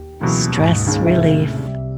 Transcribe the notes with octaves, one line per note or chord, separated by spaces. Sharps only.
C#2 B2 E3 F#3
G#2
D#2 C#3 G#3
A2